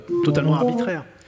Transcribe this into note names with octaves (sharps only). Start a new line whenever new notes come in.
F4
D3
D#3
B3
A#3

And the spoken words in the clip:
totalement arbitraires